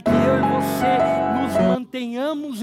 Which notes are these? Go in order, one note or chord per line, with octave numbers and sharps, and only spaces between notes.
F#1 F#2 E3 G#3 E5
G#5
F#5
E5
F#3 E5